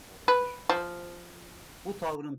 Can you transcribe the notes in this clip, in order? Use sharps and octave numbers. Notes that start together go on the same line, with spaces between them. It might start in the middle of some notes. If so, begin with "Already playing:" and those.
B4
F3